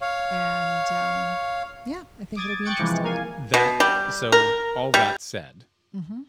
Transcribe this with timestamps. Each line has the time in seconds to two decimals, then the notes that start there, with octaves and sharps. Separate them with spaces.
0.01 C#5 F5
2.36 D6 D#6 G#6 A6
2.65 G5 C#6 D6 F#6 A6 C#7
2.79 C3 E3 F3 G#3
3.04 A#3 A#4 F5 G#5
3.54 B2
3.80 G3
4.32 A#4
4.94 G3